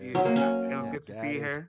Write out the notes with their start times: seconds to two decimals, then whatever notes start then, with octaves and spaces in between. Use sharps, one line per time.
0.15 F#3
0.25 A#3
0.36 C#4